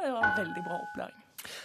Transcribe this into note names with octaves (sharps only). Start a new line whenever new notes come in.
G#5 F#6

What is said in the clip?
Det var veldig bra opplæring.